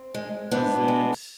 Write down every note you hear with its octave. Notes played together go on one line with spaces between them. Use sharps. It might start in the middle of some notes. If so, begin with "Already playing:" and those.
Already playing: C4
G#3
G#2 B3 D4
G#3